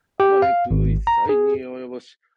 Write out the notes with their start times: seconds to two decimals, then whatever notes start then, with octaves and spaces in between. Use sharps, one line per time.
0.20 G4
0.42 F5
0.71 G#1
1.07 A#5
1.29 G#4